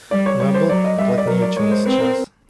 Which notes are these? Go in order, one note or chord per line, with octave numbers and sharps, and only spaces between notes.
G3 D5
C#5
G3 C#5
C5
F#3 D5
D#5
G3 E5
D#5
D5
F#3 A#4
D5
G#3 C#5
C5
C4 B4
A#4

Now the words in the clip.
Ну, я был плотнее, чем я сейчас.